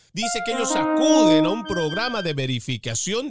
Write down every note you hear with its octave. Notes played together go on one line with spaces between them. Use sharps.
F5
C4
D#4
G6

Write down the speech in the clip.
dice que ellos acuden a un programa de verificación